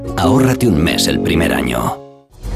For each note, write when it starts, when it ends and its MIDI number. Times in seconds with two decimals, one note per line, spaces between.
0.23 0.53 48
0.71 1.79 30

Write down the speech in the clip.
ahórrate un mes el primer año.